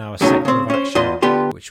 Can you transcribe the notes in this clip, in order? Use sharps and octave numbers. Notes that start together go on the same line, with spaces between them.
E2 A2 C#3 F#3 C#4 D#4
C#3 C4
C#4 C5
E2 F4 D#5 C6
D3 B3 F4 G4 C6